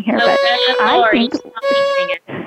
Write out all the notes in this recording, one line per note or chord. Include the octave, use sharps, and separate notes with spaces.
C#5
B4
C#5